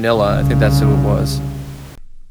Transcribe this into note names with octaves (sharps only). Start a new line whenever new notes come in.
C2 C#3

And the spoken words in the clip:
Pernilla. i think that's who it was